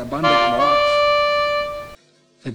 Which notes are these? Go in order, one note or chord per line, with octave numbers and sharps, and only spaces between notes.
F4 D5
D5